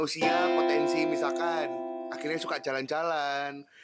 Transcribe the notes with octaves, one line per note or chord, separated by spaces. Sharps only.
C4 E4 F4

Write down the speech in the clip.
usia, potensi misalkan akhirnya suka jalan-jalan,